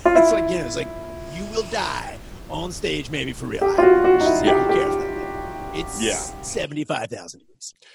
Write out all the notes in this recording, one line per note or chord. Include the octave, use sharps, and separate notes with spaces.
F4
E4
G4
F4
F#4
F#4
D#4
E4
G4
G4